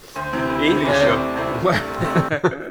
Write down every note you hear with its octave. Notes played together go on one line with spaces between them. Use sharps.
D2 C5
C3 E3 C4
D2 E4
C3 E3 C4
D2 D4
C3 A3 C4 E4
D2
C3 A3 C4 E4
C2
C3 A3 D4
C2 C4
C3 A3 D4